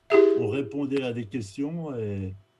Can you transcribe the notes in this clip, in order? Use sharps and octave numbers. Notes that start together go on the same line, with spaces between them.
E4 G4 G#4 E5